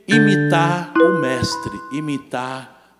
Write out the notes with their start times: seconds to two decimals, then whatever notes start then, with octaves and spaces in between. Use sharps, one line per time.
0.11 D3 D4 G6 A6
0.96 E4 B4 C6 F#6
1.52 B5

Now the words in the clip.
imitar o mestre, imitar